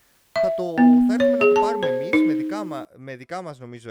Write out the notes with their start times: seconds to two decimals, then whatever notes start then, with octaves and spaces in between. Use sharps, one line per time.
0.36 E5
0.78 B3
1.20 C#5
1.41 G#4
1.56 A5
1.83 C5
2.13 D#4